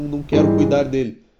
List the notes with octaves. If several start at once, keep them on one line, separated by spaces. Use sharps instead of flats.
G#2 E3 G3 C4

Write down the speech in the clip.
não quero cuidar dele.